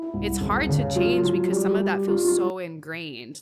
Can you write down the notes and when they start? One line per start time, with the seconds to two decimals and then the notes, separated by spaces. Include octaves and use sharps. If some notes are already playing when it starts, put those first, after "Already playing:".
Already playing: E4
0.14 C2
0.40 E1
0.69 C#3
0.96 F#3 F4
1.23 F#3
1.51 G3
1.78 G3
2.07 G3 F4
2.25 F4
2.35 G3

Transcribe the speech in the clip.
it's hard to change because some of that feels so ingrained.